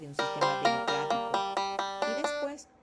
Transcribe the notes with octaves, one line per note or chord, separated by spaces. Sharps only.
G3 A#4
G3 C5
A#3 A#4
G3 A#4
A#3
G3
G3
G3
D4
D4